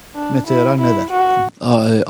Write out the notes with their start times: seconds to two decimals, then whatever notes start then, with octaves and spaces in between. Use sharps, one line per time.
0.15 D4
0.47 E4
0.79 E4
1.11 F#4